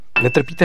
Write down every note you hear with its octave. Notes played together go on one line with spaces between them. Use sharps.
E7